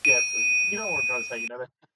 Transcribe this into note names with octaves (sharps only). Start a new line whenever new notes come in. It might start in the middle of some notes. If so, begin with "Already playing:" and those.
D#7